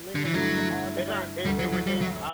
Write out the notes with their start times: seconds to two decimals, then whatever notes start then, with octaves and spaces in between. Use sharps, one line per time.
0.15 D3
0.25 E3
0.34 G2 D3 F#3 A3 E4
1.45 D2 D3 G3 A3
1.59 F#3
1.73 F#3
1.87 G3
2.01 F#3